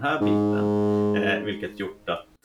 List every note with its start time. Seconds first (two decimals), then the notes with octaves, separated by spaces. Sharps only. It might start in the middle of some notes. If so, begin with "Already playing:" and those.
0.21 G#2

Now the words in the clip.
här biten. Eh, vilket gjort att